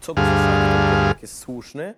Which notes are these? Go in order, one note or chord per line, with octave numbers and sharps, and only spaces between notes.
D2 G2 G#4 F5